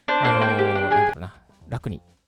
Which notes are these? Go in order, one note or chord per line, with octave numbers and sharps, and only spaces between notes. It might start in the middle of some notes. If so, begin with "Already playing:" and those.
D4 C5
A#3 C5
A#3 G5
G4
D4
G#4 G#5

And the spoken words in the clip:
あのー、なんだろうな、楽に